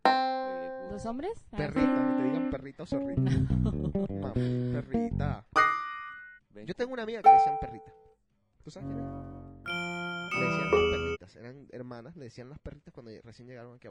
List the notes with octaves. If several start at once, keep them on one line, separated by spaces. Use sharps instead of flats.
C4
C4 D4
C#4
C3
B1
D2
G3
G2
B2
A#3
F#1
D6 D#6 F#6 A#6 C7
A4 B4 G5
F#1 C#3
F3 F6 D7 G7
E3 G3 D#6 C#7 E7
E2 G#4 E7 F#7